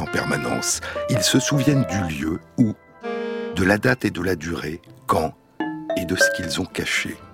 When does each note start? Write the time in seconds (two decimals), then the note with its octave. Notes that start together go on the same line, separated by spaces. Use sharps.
0.07 F4
0.95 D5
1.14 D#5
1.33 A5
1.54 C#5
1.76 E5
1.89 C4
3.04 G#3 A#3
5.60 D#4
5.90 E5
6.21 C#5